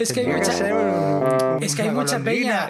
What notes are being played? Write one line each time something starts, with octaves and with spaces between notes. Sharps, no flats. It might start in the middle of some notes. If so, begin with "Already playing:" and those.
F2
G2
C3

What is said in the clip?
Es que hay mucha- ser un- un- es que hay mucha peña.